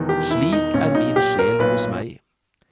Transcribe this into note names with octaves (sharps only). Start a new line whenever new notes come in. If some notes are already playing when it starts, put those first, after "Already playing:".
Already playing: E1 E2 D#3
G4
E4
D#4
B1 A#2 C#4
D#4
G4
A#4
B1 A#2 B4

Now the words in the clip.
Slik er min sjel hos meg.